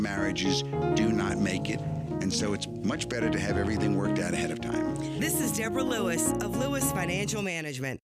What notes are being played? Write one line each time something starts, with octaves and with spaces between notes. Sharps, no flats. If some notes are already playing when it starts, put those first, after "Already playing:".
Already playing: D#2
A#1 D#4
C#3 G#4
D#2 G#4
F4
D#4
G#2 F4
G#1
C#3
D#2
F4
G#2 D#4
A#3
G#1 C#4
A#2
A#1
D#2 D#4
F1 F4
C#3 F4
C#2 D#4
A#2 F4
A#1 F4
D#4
C#3 C#4
D#4
D#2 G#4
F4
D#4
G#2 C#4
F4
A#1 D#4
C#4
A#2 A#3
D#4
A#1 C#4
C#3 C#4
D#2 C#4
C#3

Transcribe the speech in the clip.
marriages do not make it. And so it's much better to have everything worked out ahead of time. This is Deborah Lewis of Lewis Financial Management.